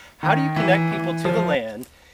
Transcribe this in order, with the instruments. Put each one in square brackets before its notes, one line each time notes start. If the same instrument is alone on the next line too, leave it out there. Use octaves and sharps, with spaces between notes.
[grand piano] D#3
E3
E3
F3